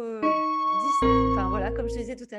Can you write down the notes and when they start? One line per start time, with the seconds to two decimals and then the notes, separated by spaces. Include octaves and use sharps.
0.23 D#4 C#6
1.02 A1 C4 A#4